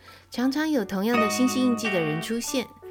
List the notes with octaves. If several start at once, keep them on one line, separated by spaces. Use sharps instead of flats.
G#2 F#4 D#5 D#6
A3 F#4 G4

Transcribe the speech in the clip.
常常有同样的星星印记的人出现，